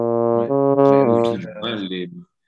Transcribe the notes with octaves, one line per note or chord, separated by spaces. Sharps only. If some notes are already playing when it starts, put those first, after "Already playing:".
Already playing: A#2
C#3
C#3
A#2